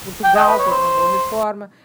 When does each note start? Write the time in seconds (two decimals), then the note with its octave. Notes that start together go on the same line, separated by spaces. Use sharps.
0.24 G5
0.35 D#5
0.47 B4
0.59 C#5
0.71 C5